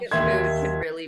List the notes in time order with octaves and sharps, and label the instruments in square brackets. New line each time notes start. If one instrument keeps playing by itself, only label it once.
[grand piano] D#2 E5 C6 G#6